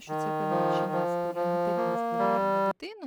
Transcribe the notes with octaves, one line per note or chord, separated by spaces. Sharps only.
D#3
F3
F3
F3
A#3
G3